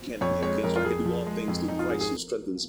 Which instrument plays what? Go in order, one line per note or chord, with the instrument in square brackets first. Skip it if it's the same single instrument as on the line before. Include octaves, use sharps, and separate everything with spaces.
[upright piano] F2 C#5
G#3 C#5
F2 A#4
F4
F2 G#4
F3
G#3
F2
F2 D#4
F4
G#2 G#4
G#4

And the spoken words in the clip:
can be against you? I can do all things through Christ who strengthens